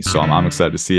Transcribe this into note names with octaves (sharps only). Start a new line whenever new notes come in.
F#2
C#3
D3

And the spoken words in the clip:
So I'm, I'm excited to see.